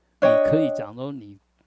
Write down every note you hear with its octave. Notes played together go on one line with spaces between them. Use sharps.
D4 C#5 D#5 G5